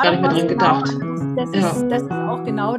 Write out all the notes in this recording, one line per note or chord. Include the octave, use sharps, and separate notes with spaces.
C#3 F#4
A#3 E4
C#3
C#3
C#3
E3
C#3
E3
C#2
B3
C#3
E3 F#4
E3
C#3